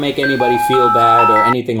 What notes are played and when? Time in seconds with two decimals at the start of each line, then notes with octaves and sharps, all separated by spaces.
0.23 G6
0.40 G#5
0.55 G#5
0.73 E6
1.03 E6
1.19 A#5
1.36 B6